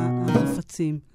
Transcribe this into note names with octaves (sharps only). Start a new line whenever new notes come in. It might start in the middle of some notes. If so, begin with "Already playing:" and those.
Already playing: B2
D#3
A#2 C#3 G#3 B3 D#4